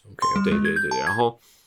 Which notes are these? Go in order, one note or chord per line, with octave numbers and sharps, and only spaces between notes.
C6
G3
G#3
G#6
G6
A5
G#6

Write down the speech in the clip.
OK 对 OK，对对对，然后